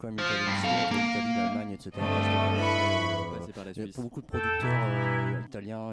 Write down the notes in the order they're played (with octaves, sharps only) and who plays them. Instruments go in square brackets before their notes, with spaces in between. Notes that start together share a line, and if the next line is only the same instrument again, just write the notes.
[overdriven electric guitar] F3
G2
A4 F5
A#3
[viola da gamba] G2 A4 D#5 [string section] D3 A3 C4
[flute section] E4 B4 E5 [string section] B5 C#6
[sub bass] F2 [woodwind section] A4 G5
[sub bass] B2 [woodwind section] E3 D#4 E4